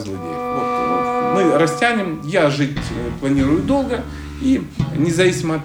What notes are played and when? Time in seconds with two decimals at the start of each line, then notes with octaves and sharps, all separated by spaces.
0.18 B3 D6
2.76 E1 A#1 D#2 A#2
3.38 G1 E2 D3 C#4
3.72 D2
4.79 D2 C3 D#3